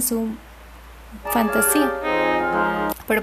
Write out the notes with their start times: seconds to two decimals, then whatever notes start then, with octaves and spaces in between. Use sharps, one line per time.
1.25 G#4 D5 A5 A#5
1.47 C#5 F5
1.66 G4
2.03 F2 C4 D#4 G#4
2.40 F4
2.52 F3 G#3 D#4 A#4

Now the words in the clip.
su fantasía. Pero